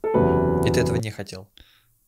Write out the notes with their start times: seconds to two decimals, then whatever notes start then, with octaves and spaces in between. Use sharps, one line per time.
0.04 A4
0.14 F#1 E2 C3 F#3 B4